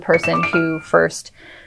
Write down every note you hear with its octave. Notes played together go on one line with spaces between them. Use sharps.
C#7
E7
D6
D7
F6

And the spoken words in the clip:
person who first